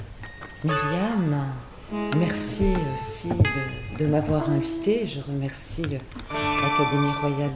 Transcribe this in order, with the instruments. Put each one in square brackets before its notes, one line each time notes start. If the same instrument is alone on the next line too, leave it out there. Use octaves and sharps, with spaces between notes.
[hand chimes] A#6
[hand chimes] A4 [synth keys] C#5 A5 F#6 [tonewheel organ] D#6
[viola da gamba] G#3 E4
D#4
A4
[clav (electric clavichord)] G#4
[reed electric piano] E4
[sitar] D3 A3 [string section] D6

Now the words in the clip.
Myriam. Merci aussi de, m'avoir invité. Je remercie l'Académie royale